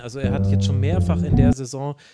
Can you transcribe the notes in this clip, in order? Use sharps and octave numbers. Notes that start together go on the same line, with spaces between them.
G2
F2
G1 C#2 A2 B3